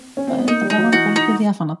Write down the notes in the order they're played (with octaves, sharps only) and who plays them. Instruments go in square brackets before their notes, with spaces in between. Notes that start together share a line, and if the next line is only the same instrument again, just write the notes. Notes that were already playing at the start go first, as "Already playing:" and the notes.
[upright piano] C#4
C4
B3
[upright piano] A#3 [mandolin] D#4
[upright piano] G3
[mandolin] D#4
[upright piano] F#3
[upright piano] E3 [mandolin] F#4
[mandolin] D#4